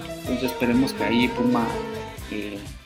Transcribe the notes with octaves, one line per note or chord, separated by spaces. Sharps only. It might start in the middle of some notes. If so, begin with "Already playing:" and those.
Already playing: E3
E5
B3 D#5
A#4
G#3 A#4
A4
C#3 A#4
A#4
C#3 B4
A#4
A3 A4